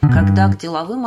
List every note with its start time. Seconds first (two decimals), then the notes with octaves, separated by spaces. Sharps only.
0.03 D3
0.09 B2
0.15 F#2
0.21 G2